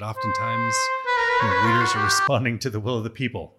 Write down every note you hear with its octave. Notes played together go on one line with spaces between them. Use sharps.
C5
B4
A#4
B4
C#5
B4
F4
F#4
G4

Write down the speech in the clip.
oftentimes, you know, leaders are responding to the will of the people.